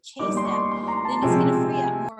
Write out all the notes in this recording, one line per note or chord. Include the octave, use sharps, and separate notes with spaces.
G3 A#3 D#4 D6
C6
C#6
C6
A#5
A5
C3 F3 G#3 C4 G#5
G#5